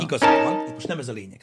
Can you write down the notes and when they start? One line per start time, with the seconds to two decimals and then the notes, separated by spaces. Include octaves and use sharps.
0.22 C#4 D#4 A#4 A5